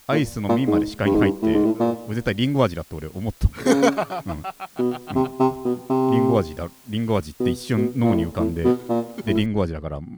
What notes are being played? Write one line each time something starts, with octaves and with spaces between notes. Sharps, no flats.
A#2
A#2
G#2
G2
G#2
G2
A2
G#2
A2
A#2
C#3
B2
C3
C3
B2
C3
B2
B2
A#2
A2
A2
B2
A#2
A2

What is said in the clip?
アイスの実まで視界に入ってうん。俺絶対リンゴ味だって俺思ったうん。うん、リンゴ味だリンゴ味って一瞬脳に浮かんででリンゴ味だから